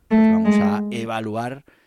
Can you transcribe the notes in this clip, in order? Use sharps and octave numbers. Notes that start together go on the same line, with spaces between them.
A3
G#3